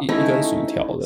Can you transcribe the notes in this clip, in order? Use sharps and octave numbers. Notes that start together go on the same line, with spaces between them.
A3 C#4 D#4 E4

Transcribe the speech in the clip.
一一根薯条的。